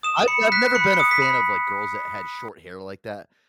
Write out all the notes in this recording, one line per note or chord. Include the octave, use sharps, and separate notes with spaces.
D#6 E7
B5 C#7
F#6 B6
B5 C#7
C#7
D#6
B6
B5